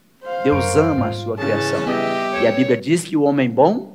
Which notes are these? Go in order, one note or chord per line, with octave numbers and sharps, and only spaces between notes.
C5 F5
F#2 A#4 C#6 D7
G#2 F4
C#3 E3 C#4 G#4 A5
B3 G4 D#5 E5
A4 C#5 E7